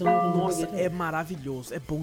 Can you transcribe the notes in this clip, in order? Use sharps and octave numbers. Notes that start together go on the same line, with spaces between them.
G#4 F5 B5 D6